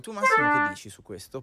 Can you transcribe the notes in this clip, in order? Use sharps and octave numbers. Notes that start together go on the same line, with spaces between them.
C5
A4
D4